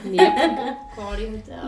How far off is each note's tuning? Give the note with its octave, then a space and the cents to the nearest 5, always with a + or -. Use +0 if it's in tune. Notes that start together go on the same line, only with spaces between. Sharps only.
G#5 +5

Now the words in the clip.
Yep. quality hotel.